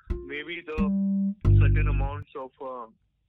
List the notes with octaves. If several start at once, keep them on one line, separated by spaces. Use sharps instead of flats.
F4
G3
G1